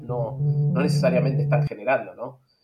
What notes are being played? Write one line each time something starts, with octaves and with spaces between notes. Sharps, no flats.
C3
C3
D3
D3
F3
D3
F3
D3
D3
D3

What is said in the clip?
no, no necesariamente están generando, ¿no?